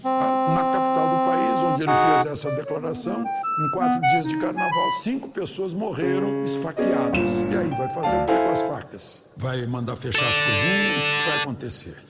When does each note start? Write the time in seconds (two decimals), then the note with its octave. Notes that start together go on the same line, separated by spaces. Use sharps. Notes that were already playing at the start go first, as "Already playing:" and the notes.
0.04 C4
1.87 D#4 F#4 G#4 F#5
2.45 D5
2.65 C#5
2.78 B3
3.03 A#3
3.25 G5
3.43 E6
3.78 B3
4.03 F#5
4.22 D#4
4.57 G#5
4.72 B5
6.02 C#3
6.77 B3 C#4 G#4 D5 D#5
7.13 G1 A#2 E7
7.71 G5
8.03 D2 D5 F5 A5
8.27 E4 A4 C5 F5 G#5
10.15 A4 D5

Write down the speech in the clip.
Ah, na capital do país, onde ele fez essa declaração, em quatro dias de carnaval, cinco pessoas morreram esfaqueadas. E aí, vai fazer o que com as facas? Vai mandar fechar as cozinhas? O que vai acontecer?